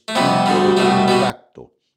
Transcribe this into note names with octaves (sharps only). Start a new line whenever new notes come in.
A3
F2 C3 G3 B3
D2 D3 G3
C2 B2 G3 A3
B2 G3 B3